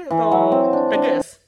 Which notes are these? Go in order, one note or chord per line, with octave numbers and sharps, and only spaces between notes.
E3
F#3
C4
D4
D4